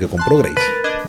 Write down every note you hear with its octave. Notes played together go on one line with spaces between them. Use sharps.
A5 C6 F#6
A#4 B4 A6
D4 D#5 G#6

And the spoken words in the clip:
que compró Grace